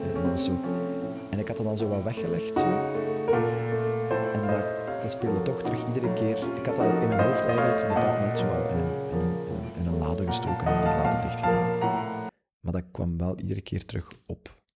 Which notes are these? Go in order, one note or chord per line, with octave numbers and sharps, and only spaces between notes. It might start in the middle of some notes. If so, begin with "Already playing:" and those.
Already playing: C#3 A3 C4
C#4
C3 C4
F3 A3 C#4
A2
A3
A2
A3
C#3 D#4 F#4
A3
A#4
A#2 F4 A4
A3
A2 A4 C5
F5
A3 C5 D#5
C3 C#5 F5
F#4
F3 A#3 F4 A4
A#2 D#4 F#4
F#3 A3
C3 C#4 F4
A4
F3 A#3 D#4 F#4
F5
A2 C5 D#5
D#5
A3 C#5 F5
A5
A#2 D#5 F#5
F#3 A#3
C#3
F3 A#3
A2
F#3 A3
A#2 F#5 A#5
F5 A5
F3 A3 D#5 F#5
F5 A5
A#2 F5 A5
F3 A#3 F5 A5
A2 F#5 A#5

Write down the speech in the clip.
En dat was zo... En ik had dat dan zo wat weggelegd, zo. En dat, dat speelde toch terug iedere keer. Ik had dat in mijn hoofd eigenlijk op een bepaald moment zo wel in een, in een, in een, in een lade gestoken en die lade dicht gedaan. Maar dat kwam wel iedere keer terug op.